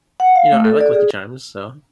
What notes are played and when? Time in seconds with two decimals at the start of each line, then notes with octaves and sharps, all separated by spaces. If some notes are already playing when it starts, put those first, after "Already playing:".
0.20 F#5
0.35 F5
0.52 A3
0.65 A4
0.81 D5
0.93 G#4